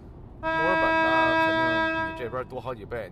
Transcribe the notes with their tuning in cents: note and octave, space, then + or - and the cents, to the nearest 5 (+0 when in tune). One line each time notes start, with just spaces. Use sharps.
E4 -35